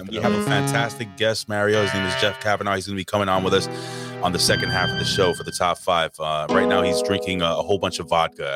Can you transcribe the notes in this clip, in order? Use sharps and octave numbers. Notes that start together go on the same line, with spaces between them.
G#3
C#3
C3 D5
B2 E3 G4
D#1 B1 F2 G6
G#3 B3